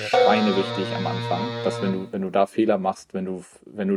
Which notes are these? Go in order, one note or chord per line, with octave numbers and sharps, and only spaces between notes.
A#2 B4 C5 F#5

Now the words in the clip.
schweinewichtig am Anfang, dass wenn du, wenn du da Fehler machst, wenn du, wenn du